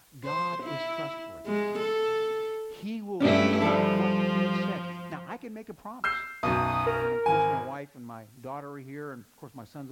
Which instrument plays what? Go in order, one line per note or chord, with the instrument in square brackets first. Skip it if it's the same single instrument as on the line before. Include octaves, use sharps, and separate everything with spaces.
[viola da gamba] C5
E4
G#3
A4
[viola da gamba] G2 A3 E4 [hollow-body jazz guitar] C#4 D4
[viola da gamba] F3 [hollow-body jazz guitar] G3 A4
[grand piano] E6 G6 C7
[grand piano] B1 F#2 [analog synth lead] D#6
[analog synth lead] A#4
[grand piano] G#1 G#5